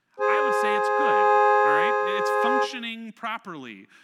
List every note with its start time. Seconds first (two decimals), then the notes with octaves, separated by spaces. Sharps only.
0.20 G#4 C5 G#5